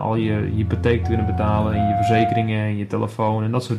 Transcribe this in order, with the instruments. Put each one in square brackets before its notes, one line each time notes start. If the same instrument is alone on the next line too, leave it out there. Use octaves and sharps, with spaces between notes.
[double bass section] F2 [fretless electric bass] D#3 F3
[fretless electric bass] D#2 G#2 B2 [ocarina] F#5
[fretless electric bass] C#2 C4 [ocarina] F5
[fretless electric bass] B2 G#3 A#3